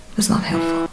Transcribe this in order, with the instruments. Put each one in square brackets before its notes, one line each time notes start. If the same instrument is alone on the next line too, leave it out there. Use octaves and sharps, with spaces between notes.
[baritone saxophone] E3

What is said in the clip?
it's not helpful.